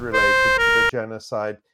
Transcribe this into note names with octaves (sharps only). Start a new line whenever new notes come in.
C5
A#4